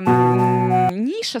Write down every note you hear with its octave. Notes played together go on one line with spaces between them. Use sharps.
B2 A5
A5
F#5